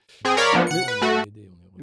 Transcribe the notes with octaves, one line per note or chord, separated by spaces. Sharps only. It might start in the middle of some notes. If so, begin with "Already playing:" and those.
C4 G#4
A#4 C#5 D5 F5 B5
F3 A#3 B3 D4
F#5 C#7
B4
A3 F#4